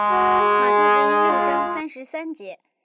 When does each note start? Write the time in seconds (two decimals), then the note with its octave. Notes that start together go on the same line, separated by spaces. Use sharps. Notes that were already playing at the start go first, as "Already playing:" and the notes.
Already playing: G#3
0.10 F#4
0.40 G#4
1.30 F4